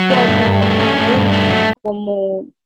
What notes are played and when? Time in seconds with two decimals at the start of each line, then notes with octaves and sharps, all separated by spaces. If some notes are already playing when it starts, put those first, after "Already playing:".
Already playing: F#3
0.10 A3
0.28 G2
0.44 G2
0.62 A3
0.79 C#4
0.97 A3
1.15 G2
1.32 A3
1.50 F#3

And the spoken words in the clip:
Como anécdota, como